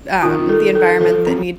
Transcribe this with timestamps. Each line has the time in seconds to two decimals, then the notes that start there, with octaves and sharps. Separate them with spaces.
0.23 D#3 F4
0.49 A4
0.75 A4
1.00 F3 A4
1.26 C4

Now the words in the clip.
um, the environment that need